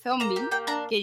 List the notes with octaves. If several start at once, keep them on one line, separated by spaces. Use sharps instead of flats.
A#3 A#5
G4
A#3 G5
D4 A#5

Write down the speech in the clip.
zombie, que